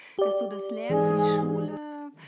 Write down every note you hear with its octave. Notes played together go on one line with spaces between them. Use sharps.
G4 D5
G#2 E3 G#4